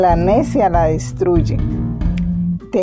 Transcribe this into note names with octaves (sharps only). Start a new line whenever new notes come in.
A#1 B2
B2
A2
A#1 D#3
F#2 F3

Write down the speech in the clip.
la necia la destruye. Te